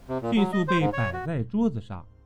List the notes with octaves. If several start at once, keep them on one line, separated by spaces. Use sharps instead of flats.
C3
A#2
F#3
D#5
C5
G#2
C#5
F#4